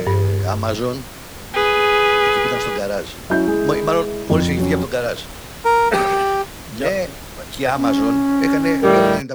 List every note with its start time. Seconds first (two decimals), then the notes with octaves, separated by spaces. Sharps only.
0.07 G2
1.54 G#4 B4
3.30 F#3 C#4 E4 G6
3.47 G#3 G#4
4.30 F2
4.57 F#3 C#4
5.65 A#4
5.94 G4
7.75 C#4
8.83 A2 D#3 G3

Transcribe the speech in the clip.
Amazon, εκεί που ήταν στον καράζ. Μ- Μάλλον μόλις έχει βγει από τον καράζ. Ναι, και η Amazon έκανε μείον